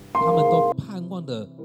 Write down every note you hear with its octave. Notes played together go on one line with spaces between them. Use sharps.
A#3 C6
G#2